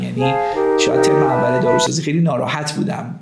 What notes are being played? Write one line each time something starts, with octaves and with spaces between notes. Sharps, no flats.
G#4 C5 F5 A5
D#4 G4 A#4
D#4 G4 A#4
B4 E5 A5
B4 E5 A5